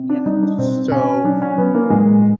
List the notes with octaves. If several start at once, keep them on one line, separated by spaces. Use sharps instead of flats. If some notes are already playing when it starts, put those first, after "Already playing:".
Already playing: B2 C4
D4
G3 D#4
D4
B2 C4
B2 C#4
F#3 D4
C#4
F#3 B3
A#3
A2 G#3